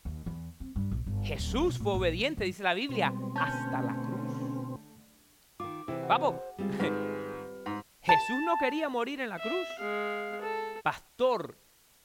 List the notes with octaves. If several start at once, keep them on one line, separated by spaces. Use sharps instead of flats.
D#2
E2
C4
G2
A#1
G1
D1
B2
A2
A#1
D#3
G2
B2 G3 G#3 C4
D3 A3 C#4 A5 G6
D#3 F4 D6
C3 E3 E4 G#4 C5
F#4
G3 G#3 C4 F4
G#2 D#3 B4
G#2 D#4
A5
E5
G#3 F5
A4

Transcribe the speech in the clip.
Jesús fue obediente, dice la Biblia, hasta la cruz. Vamos, Jesús no quería morir en la cruz. Pastor,